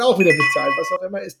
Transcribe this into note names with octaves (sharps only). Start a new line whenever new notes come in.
D#7
B6
C#6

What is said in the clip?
auch wieder bezahlt, was auch immer ist.